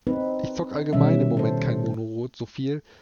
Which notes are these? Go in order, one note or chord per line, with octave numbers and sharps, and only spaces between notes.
C4 D#4 B4
B2 D#3 G3 C#4 E5
A4 C5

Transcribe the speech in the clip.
ich zock allgemein im Moment kein Monorot so viel.